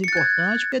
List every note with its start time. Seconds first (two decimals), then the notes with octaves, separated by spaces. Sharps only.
0.04 C#7
0.08 A6
0.13 F#6
0.17 G#6